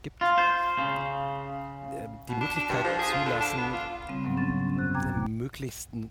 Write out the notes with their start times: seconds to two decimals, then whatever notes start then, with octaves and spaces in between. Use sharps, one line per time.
0.21 F4
0.38 C5
0.78 C#3
2.29 B2
2.41 D4
2.56 D4
2.70 G2
2.84 F3
2.99 G#4
3.12 F4
3.25 D3
3.40 D4
3.58 B3
3.73 F4
4.08 C#3 G3 C4
4.24 G#2 F#3 B3 C4
4.37 C#4 A6
4.50 C#3
4.77 F#2 C3 F#6
4.95 G5 A#5 D6 G#6